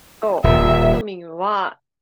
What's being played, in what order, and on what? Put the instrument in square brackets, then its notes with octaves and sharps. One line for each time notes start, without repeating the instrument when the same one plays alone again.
[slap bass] D#1 [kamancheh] E5